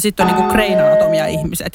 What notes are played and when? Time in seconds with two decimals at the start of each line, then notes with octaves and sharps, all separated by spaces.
0.21 G#3 F#4 A5 D#6
0.69 D#5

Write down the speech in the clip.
sitten on niin kuin Grain Anatomia ihmiset,